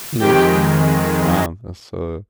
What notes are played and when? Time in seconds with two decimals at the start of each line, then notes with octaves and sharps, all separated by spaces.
0.18 F2 D#3 G#3 G4 G5